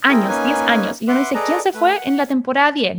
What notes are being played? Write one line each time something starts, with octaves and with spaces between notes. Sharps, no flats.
C4 E4 G#4 A#4 G5
A#3 C#4 D#4 B4 G#5
B4 E5 F#5 C6 D6
G#4 A4 B4 D5 D#5 A#5
A3 B4
F#5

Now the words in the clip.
años, 10 años. Y uno dice, ¿quién se fue en la temporada 10?